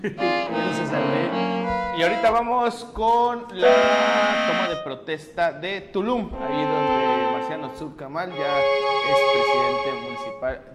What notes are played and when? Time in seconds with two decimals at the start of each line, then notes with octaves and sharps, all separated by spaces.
0.17 C4 F4 G#4 D5
0.49 A#2 A3 C4 D#4
0.88 A2 C#3 A#3 C4 D4
1.31 F#3 A#3 C#4
1.63 B4 F5
1.98 E4 F5
3.62 A3 A#3 C4 B4 D#5 E5
6.37 C4 A4
8.34 G#4 C#5 C#6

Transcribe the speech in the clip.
Pero César, de y ahorita vamos con la toma de protesta de Tulum, ahí donde Marciano Surcamal ya es presidente municipal